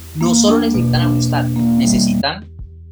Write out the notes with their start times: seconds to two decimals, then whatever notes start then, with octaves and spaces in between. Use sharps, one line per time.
0.21 A#3
0.48 D4
0.74 B2
1.02 D4
1.29 D4
1.56 A#3
1.83 G3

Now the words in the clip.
No solo necesitan ajustar, necesitan